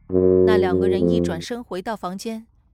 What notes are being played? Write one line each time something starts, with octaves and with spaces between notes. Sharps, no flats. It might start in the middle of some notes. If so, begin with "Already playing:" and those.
F#2
F#2
F2